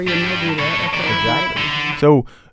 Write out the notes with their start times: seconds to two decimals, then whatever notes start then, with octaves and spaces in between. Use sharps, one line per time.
0.08 G3 D4
0.59 A4 C#5
0.94 D#3 D5
1.08 E4
1.57 D3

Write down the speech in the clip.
your mildew to occur, right? Exactly. So